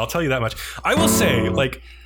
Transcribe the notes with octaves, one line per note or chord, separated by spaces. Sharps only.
F#2 A2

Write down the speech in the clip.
I'll tell you that much. I will say, like,